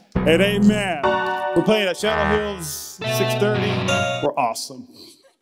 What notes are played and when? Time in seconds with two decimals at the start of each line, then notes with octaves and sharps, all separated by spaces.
0.15 E1 B2 F#3 G#3
1.03 F#4 D5 A5 A#5 C#6 F#6
2.01 D#2
3.02 B2 A4 E5
3.55 G2 F#3
3.88 C#5 D#5 F5